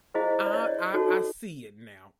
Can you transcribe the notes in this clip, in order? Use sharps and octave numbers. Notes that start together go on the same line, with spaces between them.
E4 G#4 C5 D#5 F5
D5
C#5 D#5
D#4 F#4 A4 C#5